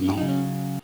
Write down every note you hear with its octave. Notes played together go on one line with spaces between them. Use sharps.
C#3 F#3 D#4
C#4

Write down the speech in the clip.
naam.